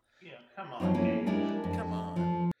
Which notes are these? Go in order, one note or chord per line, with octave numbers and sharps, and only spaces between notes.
F3 F#3 G#3 C4 D#4
A#3 C#4 E4 B4
G#3 D4 E4 G4 A#4
F2
F3